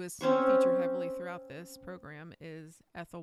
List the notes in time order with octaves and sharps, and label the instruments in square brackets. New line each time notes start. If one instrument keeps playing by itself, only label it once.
[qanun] C4 C#4 C5 C#6